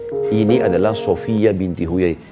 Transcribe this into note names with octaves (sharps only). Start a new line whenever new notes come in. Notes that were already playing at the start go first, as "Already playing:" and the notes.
Already playing: A#4
C#3
A#3